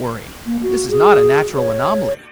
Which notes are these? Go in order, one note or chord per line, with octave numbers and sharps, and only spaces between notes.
A#3
F#4
G#4
C#5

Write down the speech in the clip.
worry, this is not a natural anomaly